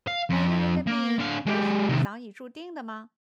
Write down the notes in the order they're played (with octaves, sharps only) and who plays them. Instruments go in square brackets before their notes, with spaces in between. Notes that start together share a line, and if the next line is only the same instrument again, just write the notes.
[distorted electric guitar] F5
F2
A#3
D3 F5
G#3 G4
C3 D#3